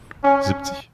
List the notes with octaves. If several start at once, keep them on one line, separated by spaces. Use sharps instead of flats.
C#4